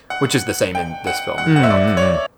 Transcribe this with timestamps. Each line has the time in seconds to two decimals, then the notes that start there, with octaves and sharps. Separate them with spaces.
0.10 F#5
0.75 G5
1.07 F#5
1.38 F#5
1.56 F#5
1.63 E5
1.70 D5
1.97 C#5
2.03 D5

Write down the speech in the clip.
which is the same in this film as well